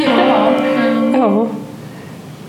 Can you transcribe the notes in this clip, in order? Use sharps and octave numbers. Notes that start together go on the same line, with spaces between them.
D4 C5